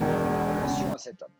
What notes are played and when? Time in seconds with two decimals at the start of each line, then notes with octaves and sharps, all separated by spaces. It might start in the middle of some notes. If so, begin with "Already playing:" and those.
Already playing: E1 E2 D#3
0.61 E1 E2 C#3